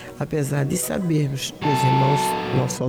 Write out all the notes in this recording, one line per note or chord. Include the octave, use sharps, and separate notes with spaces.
F#3 A4